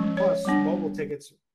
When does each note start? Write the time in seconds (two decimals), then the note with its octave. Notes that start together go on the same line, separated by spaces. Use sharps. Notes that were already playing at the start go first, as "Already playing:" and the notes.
Already playing: F3 G#3 C#4
0.17 C#5
0.45 G3 B3 D4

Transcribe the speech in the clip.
Plus, mobile tickets